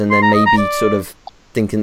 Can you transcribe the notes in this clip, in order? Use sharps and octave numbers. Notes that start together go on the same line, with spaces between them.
C6
A#5
D#5
A#5
D5